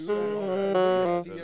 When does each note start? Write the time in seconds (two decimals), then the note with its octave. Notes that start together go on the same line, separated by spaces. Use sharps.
0.08 G#3
0.40 G3
0.48 F#3
0.56 G3
0.74 F#3
1.06 F3